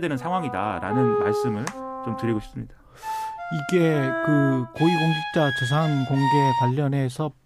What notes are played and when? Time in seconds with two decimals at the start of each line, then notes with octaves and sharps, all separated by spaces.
0.14 B3
0.89 G#4
1.69 C4
3.03 A5
3.38 F5
3.92 E4
4.78 G#5
5.33 G#6
5.80 F5
6.15 A#5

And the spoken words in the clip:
되는 상황이다라는 말씀을 좀 드리고 싶습니다. 이게 그 고위공직자 재산 공개 관련해서